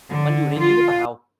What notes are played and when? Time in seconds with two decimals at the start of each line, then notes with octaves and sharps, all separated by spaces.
0.11 D3
0.59 F4